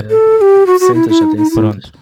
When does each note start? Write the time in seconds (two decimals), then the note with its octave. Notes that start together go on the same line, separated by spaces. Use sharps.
0.10 A4
0.38 A4
0.41 G4
0.67 F#4
0.80 F#4
0.94 E4
1.09 E4
1.23 D#4
1.37 D#4
1.51 E4